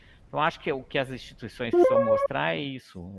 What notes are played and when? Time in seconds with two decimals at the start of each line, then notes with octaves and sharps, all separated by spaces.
1.73 F4
1.84 C5
1.95 C#5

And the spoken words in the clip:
Então, acho que o que as instituições precisam mostrar é isso.